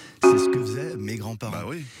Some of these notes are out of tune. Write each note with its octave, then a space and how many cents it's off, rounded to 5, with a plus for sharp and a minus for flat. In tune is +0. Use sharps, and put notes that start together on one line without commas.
C#4 -25 F#4 +0